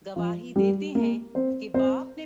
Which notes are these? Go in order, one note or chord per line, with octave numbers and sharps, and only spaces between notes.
F3 F4
G3 G4
A#3 A#4
C4 C5
C4 C5